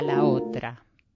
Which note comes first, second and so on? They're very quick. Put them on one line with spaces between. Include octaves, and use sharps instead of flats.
A#4 F#4 F4 D4 A3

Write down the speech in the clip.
la otra.